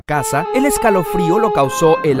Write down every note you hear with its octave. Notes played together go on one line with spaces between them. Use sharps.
A4
G#4
A4
G#4
C5